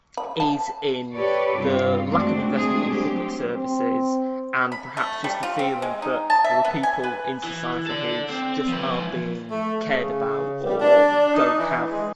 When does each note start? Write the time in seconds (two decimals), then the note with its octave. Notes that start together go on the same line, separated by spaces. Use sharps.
0.17 B5
0.40 A5
1.12 G4 A4 B4 C#5 D5
1.57 G2 C3 C4 F4
2.08 G#3 A3 C4 D4 F#4
2.56 G#3 A3 C4 D4 G#4
2.91 F#3 C4 G4
3.56 C4
4.72 B5
4.97 A3
5.24 G3
5.43 F4
5.59 C4
5.82 G#3
6.02 D#4
6.30 A5
6.44 E5
6.64 B3
6.83 G#5
7.04 B4
7.44 E3
7.87 A4 D5
8.29 C4
8.68 F3 B4
9.51 A3
9.86 C#3
10.66 G3
10.80 D4
11.34 D#4
11.58 E3
11.91 G#3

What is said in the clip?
is in the lack of investment in public services and perhaps just the feeling that there are people in society who just aren't being cared about or don't have